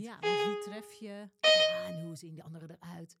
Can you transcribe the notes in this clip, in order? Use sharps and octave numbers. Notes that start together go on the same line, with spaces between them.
G#4
D#5